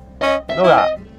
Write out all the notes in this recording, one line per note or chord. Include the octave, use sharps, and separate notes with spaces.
C#4 D#5
E5
E4
D#5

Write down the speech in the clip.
のが